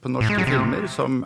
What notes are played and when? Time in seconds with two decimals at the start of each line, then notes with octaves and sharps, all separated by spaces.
0.21 A2
0.29 G#3
0.38 F#3
0.47 C3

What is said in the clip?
på norske filmer som